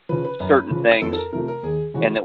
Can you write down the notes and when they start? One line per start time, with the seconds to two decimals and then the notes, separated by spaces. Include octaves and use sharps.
0.09 C#3 F3 B4
0.24 B4
0.40 F#2 B4
0.70 C#3 F3
1.02 F2 A4
1.13 A4
1.17 A#4
1.33 C3 F3 A3 A#4
1.48 A#4
1.63 D#2 G#4
1.94 C#3 E3 G#3 C#4 F#4